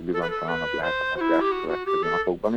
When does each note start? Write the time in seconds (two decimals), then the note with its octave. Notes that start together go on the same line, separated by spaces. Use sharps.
0.13 A4
0.22 B4
0.30 A4
0.48 B4
0.82 C5
1.17 F#4
1.21 E4
1.41 G4
1.52 F#4
1.68 F#4
1.86 G4
2.03 A4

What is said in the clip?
bizonytalanabb lehet a mozgás a következő napokban